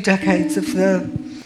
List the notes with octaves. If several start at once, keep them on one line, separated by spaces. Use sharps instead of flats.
D#4
D4
B3
C4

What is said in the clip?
decades of the